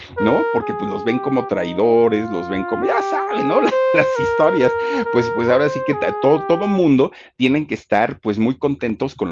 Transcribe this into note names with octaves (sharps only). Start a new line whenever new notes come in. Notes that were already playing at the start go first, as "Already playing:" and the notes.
A#4
G#4
G4
D#4
F4
G4
G#4
C5
A#4
A#4
A#4
C5
G#4
G4